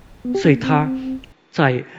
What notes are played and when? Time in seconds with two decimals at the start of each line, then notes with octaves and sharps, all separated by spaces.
0.25 B3
0.35 G4
0.44 C#4
0.54 A#3
0.64 C4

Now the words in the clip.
所以他。在